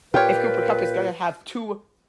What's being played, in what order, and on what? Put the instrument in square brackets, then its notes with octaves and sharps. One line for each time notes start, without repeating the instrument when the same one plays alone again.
[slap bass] A#2 [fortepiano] F4 G5 F6 [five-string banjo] G4 C#5 [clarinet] B4